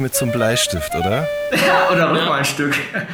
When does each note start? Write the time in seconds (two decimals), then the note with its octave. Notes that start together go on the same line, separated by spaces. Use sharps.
0.14 C#5
0.26 D5
0.38 D#5
0.48 E5
0.53 D#5
0.66 D5
0.75 E5
0.79 D#5
0.90 F5
1.00 F#5
1.10 E5
1.20 D5
1.61 C#5